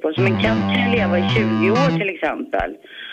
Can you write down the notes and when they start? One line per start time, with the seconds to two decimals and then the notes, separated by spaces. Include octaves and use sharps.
0.18 B2
0.26 A2
0.34 G2
0.42 A2
0.57 G2
0.96 G2
1.29 B2
1.35 A2
1.75 E3
1.89 E3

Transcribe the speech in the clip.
på. Som en katt kan ju leva i 20 år till exempel.